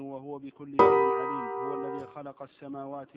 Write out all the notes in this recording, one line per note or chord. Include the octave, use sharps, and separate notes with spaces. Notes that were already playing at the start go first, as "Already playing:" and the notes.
G4 A#4 F#5 B5 D#6